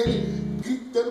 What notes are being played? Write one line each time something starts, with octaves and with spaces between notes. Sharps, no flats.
D2 D3 F3 G#3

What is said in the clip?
ele gritando